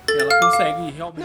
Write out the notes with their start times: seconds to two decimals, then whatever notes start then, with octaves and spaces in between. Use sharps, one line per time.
0.08 A4 A6
0.20 A6
0.30 F5 F6
0.42 D6
0.53 F5